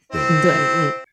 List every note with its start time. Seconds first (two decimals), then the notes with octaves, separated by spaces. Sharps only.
0.12 C4 E4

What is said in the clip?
对对嗯